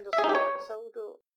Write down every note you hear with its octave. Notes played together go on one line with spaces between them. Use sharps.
E5
G#4
D#4
G4
C#5